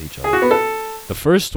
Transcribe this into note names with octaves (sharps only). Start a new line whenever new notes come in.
G#4
F#4
B3
A4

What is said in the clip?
each other. The first